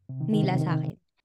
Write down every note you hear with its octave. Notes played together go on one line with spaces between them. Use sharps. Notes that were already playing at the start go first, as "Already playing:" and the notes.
C3
D#3
D#3
C3
D#3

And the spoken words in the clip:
nila sa akin.